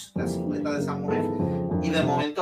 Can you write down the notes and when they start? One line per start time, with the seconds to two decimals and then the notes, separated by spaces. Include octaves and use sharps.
0.16 F2 C#3 E3 G3 A#3
0.46 G2 D3 G3 A#3
0.77 F#2 C#3 F#3 A#3
1.08 G#1 G#2 E3 G#3 B3 A4
1.39 F2 C#3 F3
1.69 F#1 F2 D3
2.02 C3 F3